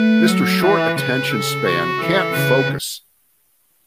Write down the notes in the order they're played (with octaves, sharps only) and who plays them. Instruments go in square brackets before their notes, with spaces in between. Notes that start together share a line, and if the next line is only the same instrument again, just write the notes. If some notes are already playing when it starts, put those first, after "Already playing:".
Already playing: [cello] A3 [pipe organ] B4
[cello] F#3 [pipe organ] A4
[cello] E3 [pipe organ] B4
[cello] C#3 [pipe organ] B4
[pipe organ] A4
F#4
[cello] E3 [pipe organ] A4
[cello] C#3 [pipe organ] B4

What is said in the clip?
Mr. Short attention span can't focus